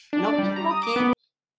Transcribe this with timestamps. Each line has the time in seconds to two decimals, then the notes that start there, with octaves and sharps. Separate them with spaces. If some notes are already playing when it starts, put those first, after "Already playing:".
0.13 D4
0.26 D5
0.38 G3
0.56 A#5
0.71 D#6
0.83 D6
0.96 B3